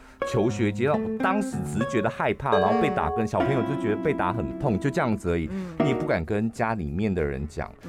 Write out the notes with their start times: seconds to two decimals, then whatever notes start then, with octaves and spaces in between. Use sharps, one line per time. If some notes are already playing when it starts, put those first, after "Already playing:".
0.22 C#5
0.49 G#2
0.94 A3
1.20 C4
1.53 D2
1.81 C#5
2.52 G#4 A4 D5 F#5 C#6
3.40 F#3 C4 C#4 E4 F4
5.80 A#3 D4 D#4 F#4 E5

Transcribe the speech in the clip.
求学阶段，我当时只是觉得害怕，然后被打，跟小朋友就觉得被打很痛，就这样子而已。你也不敢跟家里面的人讲，